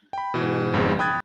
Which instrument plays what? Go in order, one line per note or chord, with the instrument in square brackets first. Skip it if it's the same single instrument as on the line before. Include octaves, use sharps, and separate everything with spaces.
[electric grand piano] G5 B5
B2 E3
G#1 F2 G#2 C#3 B3
G5 B5 D#6 F#6 G#6 A6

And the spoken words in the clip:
ou